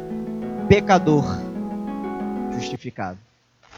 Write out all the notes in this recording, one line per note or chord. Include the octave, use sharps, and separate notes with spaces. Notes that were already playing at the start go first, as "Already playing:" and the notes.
Already playing: A2 E3 F#4
A3
A3
B2
G#3
G#3
F#3
B3
A2
E4
G#3
G#3
C#4
F#4
G#3
B3
A4